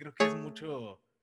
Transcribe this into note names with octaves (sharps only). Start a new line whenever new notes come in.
A3 G#4 C#5